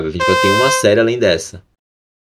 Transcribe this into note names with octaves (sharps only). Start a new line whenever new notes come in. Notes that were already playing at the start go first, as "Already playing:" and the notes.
C5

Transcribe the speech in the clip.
24 tem uma série além dessa.